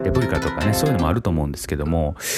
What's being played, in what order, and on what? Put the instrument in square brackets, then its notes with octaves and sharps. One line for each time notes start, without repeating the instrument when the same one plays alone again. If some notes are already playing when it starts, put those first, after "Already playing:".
Already playing: [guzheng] C3 E3
A4
A#4
A4
B4
A#4
C3 F3 G#3 C4 A4
A4
G#4
G4